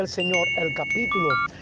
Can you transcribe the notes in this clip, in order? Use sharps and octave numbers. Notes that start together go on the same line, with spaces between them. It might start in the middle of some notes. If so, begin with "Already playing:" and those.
F7
C#7
C#7
D6
F6